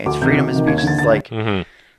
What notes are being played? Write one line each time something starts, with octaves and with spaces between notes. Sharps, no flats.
D2 D6
C3 D#3 G6
D2
C3 D#3
D#2 G#6
G#6
D3 A6
A6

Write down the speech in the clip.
It's freedom Yeah. of speech. It's like hmm